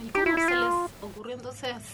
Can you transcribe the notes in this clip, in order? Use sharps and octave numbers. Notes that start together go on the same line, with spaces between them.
G4
E4
E4
F4